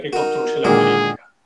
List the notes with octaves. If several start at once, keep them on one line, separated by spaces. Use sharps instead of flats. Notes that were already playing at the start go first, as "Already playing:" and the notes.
D#4 F#4 A#4
A#2 D3 D#3 G#3 F#4 G#4